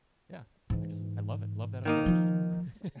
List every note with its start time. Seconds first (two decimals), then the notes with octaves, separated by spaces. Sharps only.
0.70 G#2 E3
1.85 D#3 A#3 D#4
2.06 F3 F4